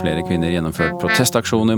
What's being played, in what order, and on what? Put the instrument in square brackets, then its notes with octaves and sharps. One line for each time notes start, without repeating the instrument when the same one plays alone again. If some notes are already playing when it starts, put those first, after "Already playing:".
Already playing: [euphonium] F#3
[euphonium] F3 [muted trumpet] A3
[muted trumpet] A3